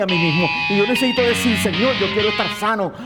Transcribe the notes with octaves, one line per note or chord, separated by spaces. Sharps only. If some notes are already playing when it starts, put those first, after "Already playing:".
G#5 B5
A#5
F#2
G#3 A#4
G#3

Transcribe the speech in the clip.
a mí mismo. Y yo necesito decir, Señor, yo quiero estar sano